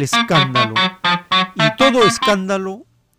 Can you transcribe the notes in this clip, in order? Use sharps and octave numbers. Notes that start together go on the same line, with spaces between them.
A#3
F#3
A3
F#3
F3
F#3
A3
A#3
A#3
C4